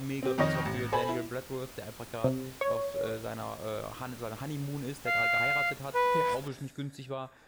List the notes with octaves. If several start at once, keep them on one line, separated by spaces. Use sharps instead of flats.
C4 G4
F2 D#3 C#5 D#5 A#6
A1
A4 C5 G#5 B5
E4
C3
C#5
F5
B4